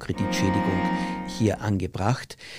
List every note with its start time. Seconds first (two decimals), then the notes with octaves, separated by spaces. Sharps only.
0.14 F3 F#3 A#3 C4 D#4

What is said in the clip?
Kreditschädigung hier angebracht.